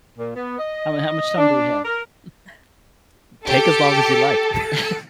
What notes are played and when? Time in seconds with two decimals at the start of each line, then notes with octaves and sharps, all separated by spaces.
0.18 A#2
0.36 B3
0.59 D#5
1.38 D4
1.85 A#4
3.47 G4 A4